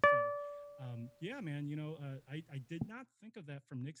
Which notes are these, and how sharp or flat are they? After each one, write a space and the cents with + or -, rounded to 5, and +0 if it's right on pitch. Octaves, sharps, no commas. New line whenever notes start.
D5 -25